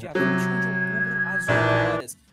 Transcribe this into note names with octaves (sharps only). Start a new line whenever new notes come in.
C3 F#3 G#6
A#1 D#3 E3 D4